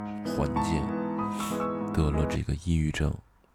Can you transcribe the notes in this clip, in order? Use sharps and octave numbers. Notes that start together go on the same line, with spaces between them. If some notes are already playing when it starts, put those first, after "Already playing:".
Already playing: G#2
E3 B3
G#2 A5 C#6
E3 B3
G#2 B5 D#6
C#6 E6
E3 G#3 B3
C#6 E6
G#2
E3 G#3 B3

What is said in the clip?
环境，得了这个抑郁症，